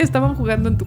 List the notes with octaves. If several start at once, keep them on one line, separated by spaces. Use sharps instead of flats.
C3
C2
C2
F#2
G#1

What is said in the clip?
estaban jugando en tu